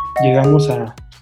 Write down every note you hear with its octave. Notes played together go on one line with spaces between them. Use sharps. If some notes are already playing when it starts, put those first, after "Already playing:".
Already playing: C#6
D#5 F#5
G#4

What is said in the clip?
llegamos a,